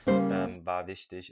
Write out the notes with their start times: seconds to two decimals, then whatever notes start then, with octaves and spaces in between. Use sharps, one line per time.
0.07 C#3 G3 A#3 C#4 C5